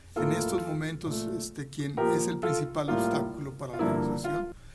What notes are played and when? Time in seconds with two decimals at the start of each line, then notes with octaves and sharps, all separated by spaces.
0.16 A2 F3 A#3 F4 A4
1.06 A#2 A3
1.97 A#2 F3 A#3 G4 A#4
2.43 F4 A4
2.88 A2 G3 A#3 F4
3.73 F4
3.79 G2 D3 F3 A#3 E4
4.24 F4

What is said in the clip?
en estos momentos este, quien es el principal obstáculo para la negociación